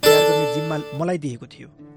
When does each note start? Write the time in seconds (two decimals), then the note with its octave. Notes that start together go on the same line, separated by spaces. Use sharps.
0.03 D4 A4